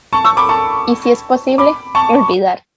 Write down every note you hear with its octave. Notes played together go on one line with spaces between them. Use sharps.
A5 C#6
C#6 E6
B5 D6
A5 C#6
B5 D6
A5 C#6